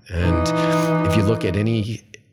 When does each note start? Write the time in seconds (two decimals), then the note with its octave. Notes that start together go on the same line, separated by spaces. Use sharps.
0.22 E3 D#4